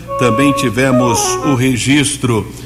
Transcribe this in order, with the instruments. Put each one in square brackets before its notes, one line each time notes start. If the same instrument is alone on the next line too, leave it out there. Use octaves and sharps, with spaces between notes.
[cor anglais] C#5
D#5
C#5
A#4
G#4
F#4
C4